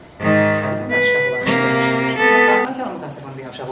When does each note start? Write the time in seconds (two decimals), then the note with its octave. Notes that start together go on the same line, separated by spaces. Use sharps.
0.19 G#2 D#3
0.90 B4
1.41 C3 A#3
2.17 B3 A4